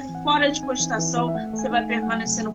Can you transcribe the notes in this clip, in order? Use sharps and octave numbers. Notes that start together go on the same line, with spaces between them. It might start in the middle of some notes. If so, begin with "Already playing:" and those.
Already playing: A2 C4 G#5
E3
F#5
D#4
G#5
D#4
C4 G#5
E3
E3
E3
E5
A3 F#5
A3
G#5
D#4
A3 G#5
F#3 F#5
G#5
C3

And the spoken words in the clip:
fora de cogitação, você vai permanecer no